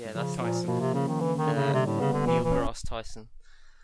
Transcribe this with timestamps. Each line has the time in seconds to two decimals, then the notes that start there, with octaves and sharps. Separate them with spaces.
0.15 C#3 F3
0.41 A#2 F3
0.67 B2 A#3
0.80 C3
0.94 C#3 C#4
1.08 D#3
1.20 D3 E3
1.38 D#3
1.47 D3
1.56 C#3
1.73 C3 G3
1.86 A2
2.00 C#3 B3
2.13 D3
2.26 A#2 E3
2.44 E3
2.52 C#4